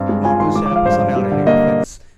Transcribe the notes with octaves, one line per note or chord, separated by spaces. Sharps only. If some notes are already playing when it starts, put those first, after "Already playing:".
Already playing: G2 C4
G#3
F4 G#5
D#3 C6
G#3 D6
F3 D6
F5
G2 C5
G2
G3
D3
A#3 D#5